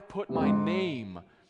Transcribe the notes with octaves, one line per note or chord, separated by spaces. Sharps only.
C3
F2
G#2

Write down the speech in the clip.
put my name